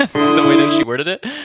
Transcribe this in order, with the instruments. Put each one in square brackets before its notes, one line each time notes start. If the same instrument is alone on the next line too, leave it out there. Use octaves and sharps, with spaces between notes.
[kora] D3 [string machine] E4 [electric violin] C6 D#6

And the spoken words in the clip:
the way that she worded it.